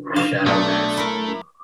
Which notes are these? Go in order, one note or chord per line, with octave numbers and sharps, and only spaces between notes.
F5
B1 A3 D4
E4 A#4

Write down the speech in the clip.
shadow mass in a